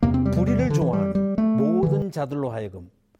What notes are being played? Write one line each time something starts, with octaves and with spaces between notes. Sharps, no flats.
E2 C3 A#3
C4
G3
G3
G3
E3
D3
E3
G3
G3
A3
D3 E3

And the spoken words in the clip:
불의를 좋아하는 모든 자들로 하여금